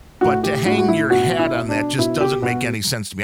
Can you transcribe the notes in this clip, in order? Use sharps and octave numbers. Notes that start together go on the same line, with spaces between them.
A2 F#4
G4
A2 F#4
F#4
E4
B2 F#4
E4
B2
D4
B2 E4
G4
B2 F#4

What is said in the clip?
But to hang your hat on that just doesn't make any sense to me.